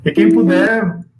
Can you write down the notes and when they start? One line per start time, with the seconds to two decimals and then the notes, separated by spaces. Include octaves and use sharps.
0.17 E4
0.47 C#4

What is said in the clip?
E quem puder,